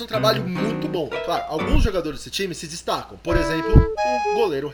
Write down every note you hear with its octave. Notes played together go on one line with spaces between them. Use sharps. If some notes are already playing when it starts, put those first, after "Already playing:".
C#2 C3 B3
D#3 F#3 C4 D4
A#4 B4 D5 E5
F5
G2 F#3 B3 A4 D5
E4 D5
A4
D#5 G#5
G#4